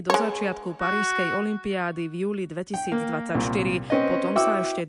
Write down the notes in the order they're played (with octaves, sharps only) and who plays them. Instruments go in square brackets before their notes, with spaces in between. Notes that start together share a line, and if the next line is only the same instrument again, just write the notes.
[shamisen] G#3 C#5
[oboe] F#4
[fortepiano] G5
A#3
C2 A#2
C4 C#4 B4 D#5
E4 F#4 E5 G5 D6 E6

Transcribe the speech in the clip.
do začiatku Parížskej olympiády v júli 2024. Potom sa ešte